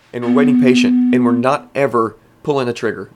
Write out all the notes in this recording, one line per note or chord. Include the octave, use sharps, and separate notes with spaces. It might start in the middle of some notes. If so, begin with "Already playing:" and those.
B3